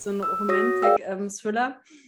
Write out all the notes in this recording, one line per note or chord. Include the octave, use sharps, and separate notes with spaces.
E6
F#4 C#5 D#6 A#6
G#4 A#4 D5 F5 G5 E6